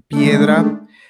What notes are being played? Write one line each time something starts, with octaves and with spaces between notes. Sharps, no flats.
D#3 G#3 A3 D4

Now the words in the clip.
piedra,